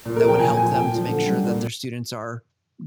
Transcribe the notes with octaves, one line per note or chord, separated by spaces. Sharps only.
A#2
A#4
F3
G5
A#2 G#5
F3 G#5
A#2 G5
F3
D3
G3
A#2